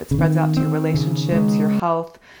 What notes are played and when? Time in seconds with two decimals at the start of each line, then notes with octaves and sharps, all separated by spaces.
0.11 C#3
0.19 D#3 C4
0.57 C4
0.94 C#3
1.32 G#3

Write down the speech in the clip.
It spreads out to your relationships, your health,